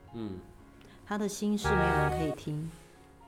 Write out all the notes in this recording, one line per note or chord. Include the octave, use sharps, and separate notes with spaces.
D2 F#4 G4 A#4 D#5 G#5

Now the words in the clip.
嗯，他的心事没有人可以听，